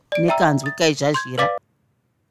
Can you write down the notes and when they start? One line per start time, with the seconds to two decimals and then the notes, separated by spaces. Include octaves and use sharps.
0.12 D5 D7
0.28 E5 G5 A#5 E6
0.64 D#6 A6
1.14 C6 G6 G#6
1.38 B4 D5 F5 D6 A6 B6